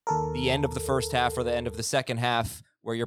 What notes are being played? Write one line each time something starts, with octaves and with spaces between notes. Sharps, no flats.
D#2 A4 A#4